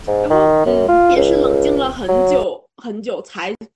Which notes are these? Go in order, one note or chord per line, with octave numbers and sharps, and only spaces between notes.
G#2
D#3
F#2
F4
C#2
F#3